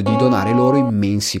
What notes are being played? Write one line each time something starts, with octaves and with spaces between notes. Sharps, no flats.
C#4